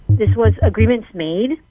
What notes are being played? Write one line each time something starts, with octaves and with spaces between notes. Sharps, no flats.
G#2
G2
F#2
F2
F#2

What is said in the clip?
this was agreements made